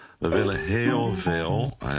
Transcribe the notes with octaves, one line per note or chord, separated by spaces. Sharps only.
C#4 E4 F#4 B4 C#5 D5
G4
D#3 C4 D4
F#3 G4
E3 G#5
C#3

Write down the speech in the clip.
We willen heel veel